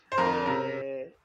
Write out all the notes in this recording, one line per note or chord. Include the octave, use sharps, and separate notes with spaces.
C5
F2 A#4
C3 A#4